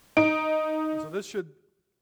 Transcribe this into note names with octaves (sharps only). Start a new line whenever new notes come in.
D#4 D7